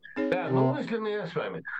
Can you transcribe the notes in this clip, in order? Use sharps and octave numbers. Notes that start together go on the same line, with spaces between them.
C4 D#4 G#4 C#5
C3 C4